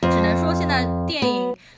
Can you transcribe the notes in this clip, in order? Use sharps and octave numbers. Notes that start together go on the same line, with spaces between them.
F2
B3